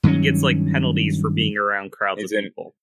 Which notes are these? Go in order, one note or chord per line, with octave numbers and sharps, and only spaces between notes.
G2 D#3 F#3 C#4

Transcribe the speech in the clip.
He gets like penalties for being around crowds He's of people.